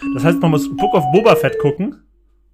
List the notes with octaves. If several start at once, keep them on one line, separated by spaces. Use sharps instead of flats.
C#4
F#5
A#4
A4